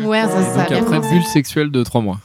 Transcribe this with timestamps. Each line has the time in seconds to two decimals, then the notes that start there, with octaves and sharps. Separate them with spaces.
0.22 D#3 F#3
0.71 A3 A#3
1.06 A5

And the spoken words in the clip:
Ouais, ça, Et ça a donc bien après, commencé. bulle sexuelle de trois mois.